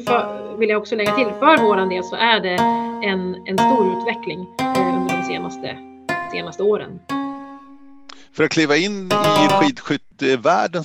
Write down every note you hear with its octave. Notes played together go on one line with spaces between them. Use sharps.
G#3
G#3
A#3
A#3
A#3
C4
C4
G4
F4
C#4
G#3
G#3
G3
G3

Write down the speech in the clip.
för, vill jag också lägga till, för våran del så är det en, en stor utveckling under de senaste, senaste åren. För att kliva in i skidskyttevärlden